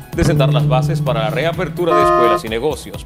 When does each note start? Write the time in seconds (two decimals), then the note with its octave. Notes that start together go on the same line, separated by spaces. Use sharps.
0.21 D3 E3
1.90 F4 D#5